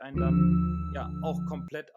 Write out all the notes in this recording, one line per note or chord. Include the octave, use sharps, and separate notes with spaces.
D#2 D3 F3 E6